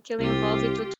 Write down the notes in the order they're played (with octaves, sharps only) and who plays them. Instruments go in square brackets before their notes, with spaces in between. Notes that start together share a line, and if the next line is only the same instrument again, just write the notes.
[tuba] C2 [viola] F4 G4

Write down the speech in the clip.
que ele envolve e todo,